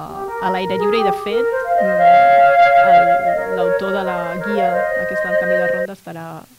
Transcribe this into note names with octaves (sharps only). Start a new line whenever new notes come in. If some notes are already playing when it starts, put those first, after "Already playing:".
G4
A#4
A#4
A#4
G#4
G4
A#4
C5
F5
C5 D#5
C#5 F5
F5
D#5
A#4 C#5
A#4 C#5
A#4 C#5
C5 D#5
C5
A#4 C#5
C#5 F5
C5 D#5